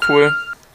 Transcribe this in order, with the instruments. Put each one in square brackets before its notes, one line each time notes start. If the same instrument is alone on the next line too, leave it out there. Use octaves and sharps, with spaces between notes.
[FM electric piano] F6